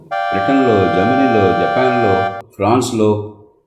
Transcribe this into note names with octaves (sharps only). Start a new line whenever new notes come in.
D5 F5 G5